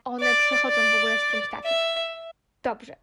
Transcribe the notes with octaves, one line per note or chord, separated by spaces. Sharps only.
D5
D5
E5